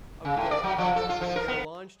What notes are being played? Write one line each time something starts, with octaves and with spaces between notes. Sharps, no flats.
C#3
A2
D5
F#3
F3
A4
F4
F3
A#4
B3